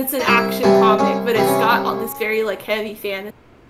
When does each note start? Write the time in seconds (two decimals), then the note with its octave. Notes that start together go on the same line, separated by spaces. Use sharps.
0.19 D#4
0.27 C2 E4
0.63 C3 E3 G3 D4
0.99 C2 C#4
1.35 C3 E3 G3
1.47 C#4
1.71 C2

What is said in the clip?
it's an action comic but it's got this very like heavy fantasy